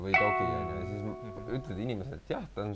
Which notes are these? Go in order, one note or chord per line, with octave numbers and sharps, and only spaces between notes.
F#4 E5 F#5